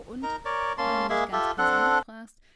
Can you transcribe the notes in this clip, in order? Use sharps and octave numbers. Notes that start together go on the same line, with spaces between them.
D#4 A#4 A#5
A#4 C#5 D5
A#3 C#4 A5 C6
G#3 A#3 G#4 E5
F4 G4 A4 E5
C4 D4 A4 F#5